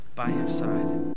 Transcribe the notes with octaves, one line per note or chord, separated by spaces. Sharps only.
D3 E3 F3 A3 C4
D3 F3 A3 C4